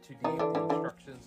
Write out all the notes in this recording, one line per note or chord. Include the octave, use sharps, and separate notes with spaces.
D#3 E3 D#4
D3 D4
D3 D4
D3 D4